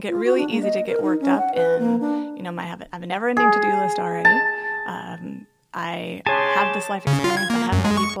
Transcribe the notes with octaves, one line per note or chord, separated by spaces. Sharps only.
F4
F#4
D4
A#3
D#5
A#4
D#4
C#4
F#5
B4
A#3
D4
G#4
A5
G#3 G4 G#4 C#5 G#5 A5 C6
C#3
F4
G#6
A#3
F#2
G#3
C#6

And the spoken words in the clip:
get really easy to get worked up in, you know, my I have, a- I have a never-ending to-do list already. Um, I have this life experience. I have my people.